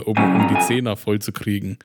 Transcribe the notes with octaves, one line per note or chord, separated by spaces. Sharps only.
C#3 F#3 C#4 G#5
G#5
F2 A#5
G#5